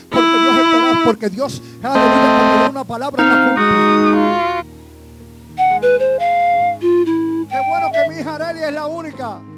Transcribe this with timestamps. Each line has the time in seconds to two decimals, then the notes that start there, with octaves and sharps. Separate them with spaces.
0.13 E4
1.95 A3 C4 D#5
3.19 C4 D#4 F5
3.57 G#3 F#4 D#6
4.16 F4
5.58 F#5
5.82 B4
5.99 C5
6.19 F5
6.82 F4
7.06 E4
7.50 G5
7.92 E5